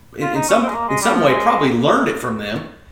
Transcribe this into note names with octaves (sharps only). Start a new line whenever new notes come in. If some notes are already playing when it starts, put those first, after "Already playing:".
F4
D#4
C#4
C4
G#3
A#3
G#3
G3
F3
G#3